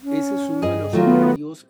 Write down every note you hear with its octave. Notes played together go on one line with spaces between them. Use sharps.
C#4
G2 G#4 D#5
D#3 F#3 A3 F4
B3